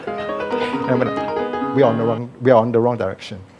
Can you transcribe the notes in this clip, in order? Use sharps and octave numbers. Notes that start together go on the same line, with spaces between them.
G#3 F5
D#5
D#4 C#5
B4
B3 A#4
B4
C#3 A#4
A#4
G#3
D#5
D#4 G#4
A#4
B3 G#4
G#4
C#3
D#3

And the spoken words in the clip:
and I went like, we are on the wrong, we are on the wrong direction.